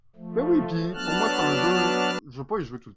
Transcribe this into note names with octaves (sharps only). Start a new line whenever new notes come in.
F3 A3
F#3 B3 D4 A5 F6 F#6